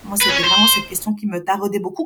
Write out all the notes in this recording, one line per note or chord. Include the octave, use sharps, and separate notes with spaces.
B4
C#4
C#5
C5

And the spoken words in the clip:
Moi, c'était vraiment cette question qui me taraudait beaucoup.